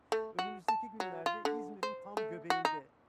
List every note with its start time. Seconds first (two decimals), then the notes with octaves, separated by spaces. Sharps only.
0.12 A3
0.39 F#4
0.68 A5
1.00 F#3
1.26 F4
1.45 D3
1.83 C5
2.17 A3
2.50 F#4
2.65 D#4